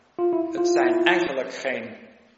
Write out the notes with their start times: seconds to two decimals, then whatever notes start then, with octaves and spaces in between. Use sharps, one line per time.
0.19 F4
0.33 E4
0.57 F4
0.81 E4